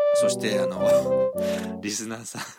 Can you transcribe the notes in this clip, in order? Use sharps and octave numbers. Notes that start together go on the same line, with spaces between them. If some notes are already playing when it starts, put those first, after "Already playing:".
Already playing: D5
B2 G3
C5
E2 C3 G3 D5
C5
F#2 F#3 A3 D5